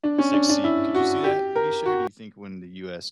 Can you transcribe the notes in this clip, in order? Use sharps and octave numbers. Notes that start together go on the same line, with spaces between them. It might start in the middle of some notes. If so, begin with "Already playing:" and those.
D4
C#4
D4
D4
E4
F#4
G4
A#4
F#4